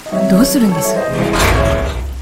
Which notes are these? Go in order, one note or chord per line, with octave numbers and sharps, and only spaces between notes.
D#5
D#3 F#3 C4 C#5 E5
A4 C#5
A4
A4 C#5
C#5 E5
C5 D#5
C3 E3 G#3 C4
C#5 E5